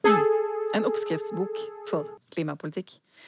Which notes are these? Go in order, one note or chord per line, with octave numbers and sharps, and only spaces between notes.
G#4 A4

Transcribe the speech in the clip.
Mm. En oppskriftsbok for klimapolitikk.